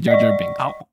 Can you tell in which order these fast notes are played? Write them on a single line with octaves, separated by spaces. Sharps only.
D5 D#5 C#6